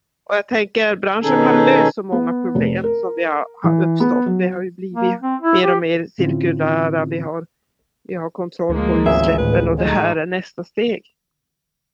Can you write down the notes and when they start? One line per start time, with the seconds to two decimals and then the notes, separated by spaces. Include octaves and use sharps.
1.23 B2 D#3 C#4 D#4 G#4 A4
2.12 B3
2.55 F1
2.84 A#4
3.64 E3
4.00 B3
4.26 F#3
4.94 A#3
5.22 C4
5.41 E4
5.63 G4
6.18 A2 D3 C4 C#4 E4 F4
8.69 D2 F3 G#3 A#3
9.06 G#1 C#2 G#4 E5
9.38 A1 B4
9.78 G#3 A3 D#4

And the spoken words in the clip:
Och jag tänker branschen har löst så många problem som vi har, har uppstått. Vi har ju blivit mer och mer cirkulära. Vi har vi har kontroll på utsläppen och det här är nästa steg.